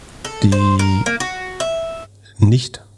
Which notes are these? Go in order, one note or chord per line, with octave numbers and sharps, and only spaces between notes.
A4
C5
A#4
A#3
F#4
E5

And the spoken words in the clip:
die nicht